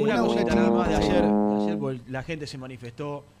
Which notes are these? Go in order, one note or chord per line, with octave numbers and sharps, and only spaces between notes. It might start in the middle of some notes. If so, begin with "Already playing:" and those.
Already playing: F#3
A#2
A#2 G#3
G#2 A#3
C#4
D#4
C#4
G#3